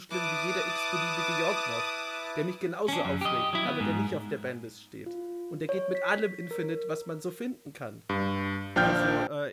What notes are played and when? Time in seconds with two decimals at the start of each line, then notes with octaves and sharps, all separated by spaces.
0.11 E4 B4 A5 D6 D#6 F#6
2.88 C#4 D4
3.05 F#2
3.21 G4 D#5
3.53 F#3 E4
3.65 B3
3.80 G#2
5.06 F4
5.69 C#5
5.95 B6
6.51 A#4
8.09 G2
8.76 A#1 F3 D4 G5 F6 G6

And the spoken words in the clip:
schlimm wie jeder x-beliebige Yorkmoth, der mich genauso aufregt, aber der nicht auf der Bandlist steht. Und der geht mit allem Infinite, was man so finden kann. Also, äh,